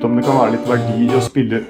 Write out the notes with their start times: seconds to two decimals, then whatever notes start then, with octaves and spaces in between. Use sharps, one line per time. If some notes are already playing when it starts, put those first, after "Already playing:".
Already playing: D4
0.22 D3 F#3 B3 E4 A#4
0.65 A#2 G3 A#3
1.08 A#2 G3 A#3 F#4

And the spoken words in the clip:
ut om det kan være litt verdi i å spille